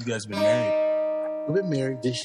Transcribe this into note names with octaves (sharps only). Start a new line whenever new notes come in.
G3 D#4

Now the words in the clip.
you guys been married? We've been married this